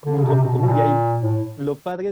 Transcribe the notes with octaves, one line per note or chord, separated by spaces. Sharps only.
D3
C#3
B2
C3
B2
B2
B2
A#2
A2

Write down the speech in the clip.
como un tronco común y hay lo padre